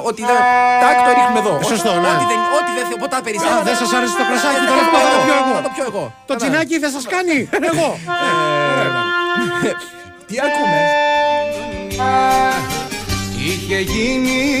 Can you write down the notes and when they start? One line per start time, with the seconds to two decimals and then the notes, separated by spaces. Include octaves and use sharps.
0.23 B3
1.79 F4
3.36 E4
3.62 F4
3.88 F4
4.14 G4
4.34 F4
4.54 F4
4.73 E4
4.93 C4
8.07 F4
10.42 D4
11.99 C4